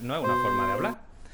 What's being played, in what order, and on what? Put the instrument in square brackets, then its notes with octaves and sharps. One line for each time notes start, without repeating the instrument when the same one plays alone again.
[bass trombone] B2 [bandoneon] C5